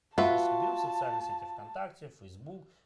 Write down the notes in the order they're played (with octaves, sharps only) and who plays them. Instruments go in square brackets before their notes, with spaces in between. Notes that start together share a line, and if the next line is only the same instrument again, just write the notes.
[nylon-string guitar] F4 [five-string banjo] F#4 B4 E5 [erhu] A5